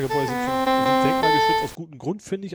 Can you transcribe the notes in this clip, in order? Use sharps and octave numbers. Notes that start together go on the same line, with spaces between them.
A4
B3
C4
C4
C4
A4